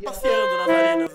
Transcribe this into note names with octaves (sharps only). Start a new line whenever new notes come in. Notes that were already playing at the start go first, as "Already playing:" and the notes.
C5
E4